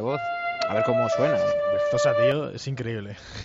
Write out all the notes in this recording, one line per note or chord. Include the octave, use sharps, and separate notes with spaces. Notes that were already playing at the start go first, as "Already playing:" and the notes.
F5
E5
D5
D5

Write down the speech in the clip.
voz. A ver cómo suena. Berzosa, tío, es increíble.